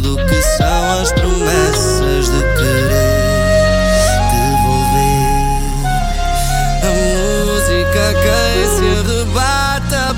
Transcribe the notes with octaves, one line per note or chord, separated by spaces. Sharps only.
C#5
C5
D#5
F5
G#5
F#5
A#4
C5
F#4
G#4
F#4
G#4
F#4
F4
C5
A#4
C#5
C5
C#5
D#5
F#5
G#5
G#5
F#5
F5
F5
F#5
F5
D#5
C#5
C#5
C#5
F#4
G#4
F#4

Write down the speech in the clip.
do que são as promessas de querer devolver a música quem se arrebata